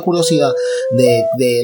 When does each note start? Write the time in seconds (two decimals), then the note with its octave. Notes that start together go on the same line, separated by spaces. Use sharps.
0.17 B4
0.81 C5
1.07 E5